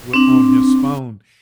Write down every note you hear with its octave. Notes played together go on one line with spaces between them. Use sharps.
C4 D4